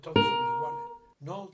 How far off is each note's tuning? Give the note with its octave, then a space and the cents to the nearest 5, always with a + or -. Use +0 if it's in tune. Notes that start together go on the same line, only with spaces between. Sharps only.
A#4 +15